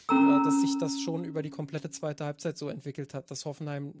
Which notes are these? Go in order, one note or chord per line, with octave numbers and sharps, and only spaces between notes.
C#4 A#5 E6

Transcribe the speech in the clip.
äh, dass sich das schon über die komplette zweite Halbzeit so entwickelt hat, dass Hoffenheim